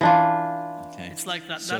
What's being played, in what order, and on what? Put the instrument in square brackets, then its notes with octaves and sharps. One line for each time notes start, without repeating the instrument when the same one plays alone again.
[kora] E3 D4 F4